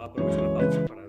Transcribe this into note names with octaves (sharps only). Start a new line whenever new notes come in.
F#2 E3 G#3 C#5
C#5
C#3 E3 G#3 B4